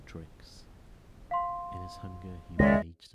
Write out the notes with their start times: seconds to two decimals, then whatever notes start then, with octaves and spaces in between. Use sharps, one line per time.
1.31 F5 C6
2.59 C#2 D#3 G#3 C#5 D5 E5 A#6